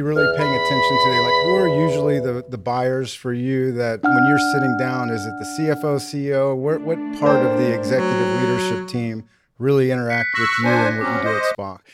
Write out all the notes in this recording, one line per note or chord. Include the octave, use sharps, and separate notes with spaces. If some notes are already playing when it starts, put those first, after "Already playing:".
E2 F6
B5
D4 F#5 F6
A3 D4
A#4 C5 G5
F#3
F#6 B6 C#7
C#6 E6 F#6 A#6
D4 C5 G#5
F#3 C4 C#4 D6
C5 D#5